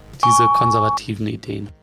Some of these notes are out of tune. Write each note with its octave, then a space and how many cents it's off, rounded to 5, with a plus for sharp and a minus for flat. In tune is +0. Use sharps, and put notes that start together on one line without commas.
G#5 +0 C#6 +15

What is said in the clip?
diese konservativen Ideen?